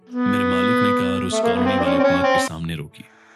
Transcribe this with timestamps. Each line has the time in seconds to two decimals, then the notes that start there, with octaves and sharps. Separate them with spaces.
0.09 B3
1.32 A3
1.43 A#3
1.54 B3
1.65 C4
1.80 D4
1.84 C#4
1.99 C4
2.04 C#4
2.23 C4